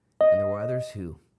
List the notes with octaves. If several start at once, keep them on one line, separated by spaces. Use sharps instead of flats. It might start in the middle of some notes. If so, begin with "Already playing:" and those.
D#5